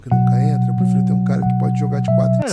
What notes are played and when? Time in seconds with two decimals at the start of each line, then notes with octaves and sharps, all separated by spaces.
0.11 B2 F#3 F#5
0.77 B2 F#3
1.42 B2 F#3 F#5
2.08 B2 F#3 E5